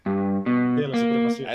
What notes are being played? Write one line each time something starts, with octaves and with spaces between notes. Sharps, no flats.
G2
B2
A#3